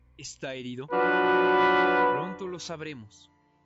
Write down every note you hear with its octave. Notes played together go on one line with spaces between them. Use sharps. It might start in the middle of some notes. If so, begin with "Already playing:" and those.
F3 F#3 D4 F#4 B4